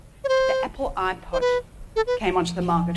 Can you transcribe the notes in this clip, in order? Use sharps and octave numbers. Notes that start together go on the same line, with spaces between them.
C#5
C5
C5
B4
A4
B4